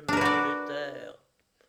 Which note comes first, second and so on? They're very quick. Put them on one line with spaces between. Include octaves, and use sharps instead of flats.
D4 A#4 B4 F#4 D5